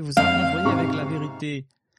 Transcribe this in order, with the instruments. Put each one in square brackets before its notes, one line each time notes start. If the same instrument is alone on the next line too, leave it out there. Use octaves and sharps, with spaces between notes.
[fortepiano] F2 [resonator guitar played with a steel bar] F5
[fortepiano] G#2 C3 C#6